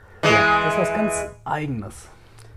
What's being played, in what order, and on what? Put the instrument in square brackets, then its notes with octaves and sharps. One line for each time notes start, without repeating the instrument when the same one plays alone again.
[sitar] E3 G#3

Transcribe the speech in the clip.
ja. das ist was ganz Eigenes.